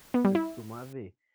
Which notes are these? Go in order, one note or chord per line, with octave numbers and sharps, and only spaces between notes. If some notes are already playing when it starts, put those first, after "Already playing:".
B3
G3
E4